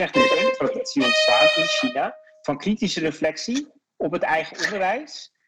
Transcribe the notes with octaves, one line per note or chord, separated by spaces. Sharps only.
C5
D#5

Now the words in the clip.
echt een denktraditie ontstaan in China van kritische reflectie op het eigen onderwijs